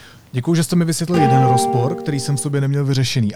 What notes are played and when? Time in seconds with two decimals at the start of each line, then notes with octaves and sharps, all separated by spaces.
1.14 G3 A#3 G4